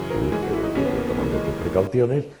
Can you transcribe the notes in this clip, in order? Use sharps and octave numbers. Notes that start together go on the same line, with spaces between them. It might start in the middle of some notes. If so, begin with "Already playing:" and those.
Already playing: F#2 C#3 E3 G#4
A#4
G#2 E3 G#4
F#4
E4
D#4
D#2 C#3 E3 C#4
B3
A#3
B3
D#2 C#3 E3 A#3
G#3